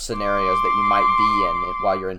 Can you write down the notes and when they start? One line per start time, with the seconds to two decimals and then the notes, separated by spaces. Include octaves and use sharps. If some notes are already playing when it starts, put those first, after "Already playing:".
0.17 C6 D6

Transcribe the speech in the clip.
scenarios that you might be in while you're in